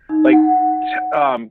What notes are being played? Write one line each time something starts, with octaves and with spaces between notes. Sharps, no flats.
D#4
F#5